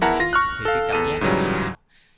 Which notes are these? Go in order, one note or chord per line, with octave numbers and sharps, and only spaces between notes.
E2 E4 A#4 F#5 A5 A#5
F4 A#6
C#6 F6 F#6
A4 F5
E2 A4 D#7
G#2 C#3 E3 F#3 G3